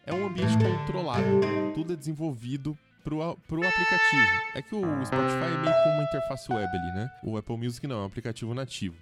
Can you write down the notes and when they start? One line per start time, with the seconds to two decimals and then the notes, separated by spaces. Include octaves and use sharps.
0.11 F4
0.38 A2 E3
0.60 D3 A4
1.14 C3 G3 A4
1.42 C4 D#4
3.62 A4
4.83 G#1
5.12 C3
5.67 E5
6.51 F#5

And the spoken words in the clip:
É um ambiente controlado. Tudo é desenvolvido pro, pro aplicativo. É que o Spotify é meio que uma interface web ali, né? O Apple Music não, é um aplicativo nativo.